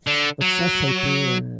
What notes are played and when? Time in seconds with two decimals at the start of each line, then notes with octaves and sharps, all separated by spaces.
0.07 D3
0.41 F#3